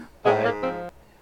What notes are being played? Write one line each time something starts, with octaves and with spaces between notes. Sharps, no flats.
G#2 G#3
G#2 A#3
F3 C4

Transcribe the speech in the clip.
Uh,